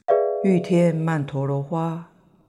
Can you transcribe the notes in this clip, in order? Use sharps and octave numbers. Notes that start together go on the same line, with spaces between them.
G#4 B4 D5 E5 F5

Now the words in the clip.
欲天曼陀罗花，